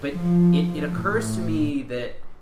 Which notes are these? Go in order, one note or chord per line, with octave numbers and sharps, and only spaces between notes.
F3
A2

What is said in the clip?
But it, it occurs to me that